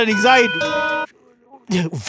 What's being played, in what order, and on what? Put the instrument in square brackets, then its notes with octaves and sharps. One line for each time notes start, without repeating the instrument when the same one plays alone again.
[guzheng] B4
[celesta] D#7 G7
[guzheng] D#4 B4 [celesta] D5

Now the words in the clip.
doch nicht sein. Und